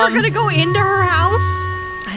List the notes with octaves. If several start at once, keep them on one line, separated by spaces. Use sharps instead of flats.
D3
C#3 F#4
C#3
B2
G#2
G#2
F#2
F2
F#2